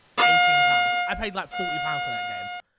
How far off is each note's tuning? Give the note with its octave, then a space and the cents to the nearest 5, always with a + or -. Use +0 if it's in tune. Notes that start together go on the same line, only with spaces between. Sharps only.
F5 +35
F5 +40